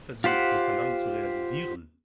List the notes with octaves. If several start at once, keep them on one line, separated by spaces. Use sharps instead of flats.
F4 G4 C5 F#5